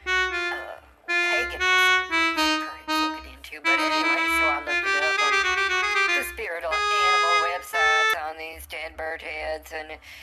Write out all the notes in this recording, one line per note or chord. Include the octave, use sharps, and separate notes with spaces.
F#4
F4
F4
F#4
E4
D#4
D#4
E4
D#4
D#4
E4
E4
F4
G4
G4
G#4
G4
F#4
G4
F#4
G#4
G4
F4
G#4
A4